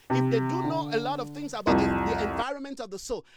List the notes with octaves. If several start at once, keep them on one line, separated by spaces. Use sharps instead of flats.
C3
D3
C2 F2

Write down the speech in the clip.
If they do know a lot of things about the, the environment of the soul,